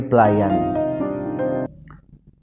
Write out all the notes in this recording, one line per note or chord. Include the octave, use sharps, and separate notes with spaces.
D#3 D#4 D#5
C3 F4 F5
C3 D#4 D#5
G3 D4 D5
D#3
C4 C5
C3